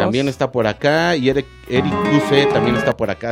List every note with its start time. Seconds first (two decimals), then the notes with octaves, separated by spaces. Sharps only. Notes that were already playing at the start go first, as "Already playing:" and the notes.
1.76 F#2
1.92 G#3
2.05 D#4
2.21 G4
2.37 G#4
2.50 D#2
2.64 A3
2.76 C#5